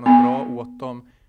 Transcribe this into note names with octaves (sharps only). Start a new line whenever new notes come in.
B3